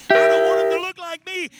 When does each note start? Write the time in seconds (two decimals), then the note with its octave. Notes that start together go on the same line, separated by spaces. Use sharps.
0.10 G4 A#4 E5